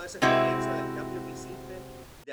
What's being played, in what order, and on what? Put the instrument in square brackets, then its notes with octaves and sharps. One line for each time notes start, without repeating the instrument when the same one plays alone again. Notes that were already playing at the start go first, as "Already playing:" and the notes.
[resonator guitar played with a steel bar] C3 G#3 C4 E4 F#4